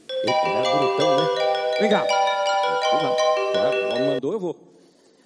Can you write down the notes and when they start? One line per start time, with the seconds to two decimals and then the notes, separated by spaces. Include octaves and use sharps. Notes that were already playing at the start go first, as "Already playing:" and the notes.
0.09 C5
0.27 D#5 G5 B5
0.45 G4
0.63 C5 F5 B5 D6
0.82 G4
1.00 C5 F5 B5 D6
1.18 B4
1.37 D#5 G5
1.55 B4
1.73 D#5 G5
1.91 D5
2.09 G5 B5 F6
2.27 D5
2.46 G5 B5 F6
2.63 B4
2.82 D#5 G5 C6
3.00 B4
3.18 D#5 G5 C6
3.37 G4
3.54 B4 D#5
3.72 G4
3.91 B4
3.96 D#5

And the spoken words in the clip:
Ele, ele era brutão, né? Vem cá. É, fui lá, claro. O homem mandou, eu vou.